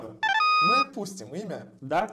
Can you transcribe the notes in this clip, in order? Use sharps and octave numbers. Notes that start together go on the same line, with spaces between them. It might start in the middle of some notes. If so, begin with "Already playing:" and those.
A5
G5
A5
D#6